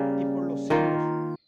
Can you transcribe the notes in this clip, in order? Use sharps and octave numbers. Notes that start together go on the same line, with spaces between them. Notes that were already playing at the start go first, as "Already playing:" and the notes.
Already playing: C#3 G3 A#3
D#3 A#3 F4